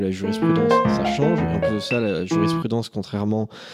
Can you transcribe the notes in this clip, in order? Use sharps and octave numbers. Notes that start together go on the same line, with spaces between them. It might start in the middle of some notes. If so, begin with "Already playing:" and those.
A3
E3
A#3
C5
C#2
F5
A3
E2
C#5
E7
E3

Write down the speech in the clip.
la jurisprudence, ça change. Et en plus de ça, la jurisprudence, contrairement